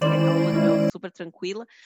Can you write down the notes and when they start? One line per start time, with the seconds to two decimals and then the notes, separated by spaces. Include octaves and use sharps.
0.01 D#3 G#3 C#4 E4 C5 D5
0.52 D#3 G#3 C#4 E4